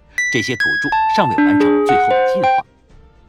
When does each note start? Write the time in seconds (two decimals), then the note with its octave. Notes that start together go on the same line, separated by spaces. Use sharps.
0.18 B6
0.60 G#6
0.92 A5
1.38 D4
1.60 G#4
1.89 F#5
2.11 C5
2.44 G5